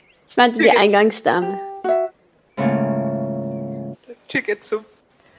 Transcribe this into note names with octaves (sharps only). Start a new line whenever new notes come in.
G4
F#4 E5
G#2 C#3 E3 A3 A#3 F4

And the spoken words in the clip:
Ich meinte die. Eingangsdame. Tür geht zu.